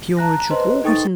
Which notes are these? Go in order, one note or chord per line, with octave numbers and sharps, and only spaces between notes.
A5 A#5 F#6 A#6
B4 C5 D#5 C6
D#4 A4 G5 C#6 D#6 A6